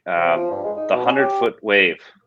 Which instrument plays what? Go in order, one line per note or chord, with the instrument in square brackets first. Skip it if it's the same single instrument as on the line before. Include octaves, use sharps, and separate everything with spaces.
[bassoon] C3
F3
G2
G#3
D#4
B2
C#4
G4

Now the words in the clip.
Um, the Hundred Foot Wave